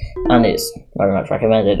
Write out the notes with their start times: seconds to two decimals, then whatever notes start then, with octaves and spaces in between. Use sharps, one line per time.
0.16 F#4
0.25 E4
0.35 F5
0.44 A#4